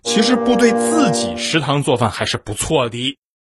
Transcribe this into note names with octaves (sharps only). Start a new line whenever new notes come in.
G2 A#2 A#3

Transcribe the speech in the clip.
其实部队自己食堂做饭还是不错的，